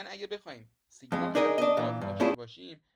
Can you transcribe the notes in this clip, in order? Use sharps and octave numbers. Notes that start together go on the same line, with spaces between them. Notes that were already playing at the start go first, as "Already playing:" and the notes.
F2 G#3
D4 D#4 G#4 A#4 D#5
D4 D#5
A#2 E3
G2
A3 C#4 D4 E4 F4 G#4